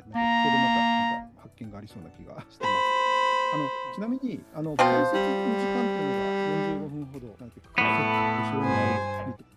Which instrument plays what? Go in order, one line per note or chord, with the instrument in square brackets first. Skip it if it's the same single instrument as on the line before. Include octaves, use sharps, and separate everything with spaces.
[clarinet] A#3 [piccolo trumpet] A#5
[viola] C5 B5
[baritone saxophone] B2 [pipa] F3 C4 C5
[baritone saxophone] G3
[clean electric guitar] A2 B3 [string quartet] E4 A4
[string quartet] G2 C5 G#5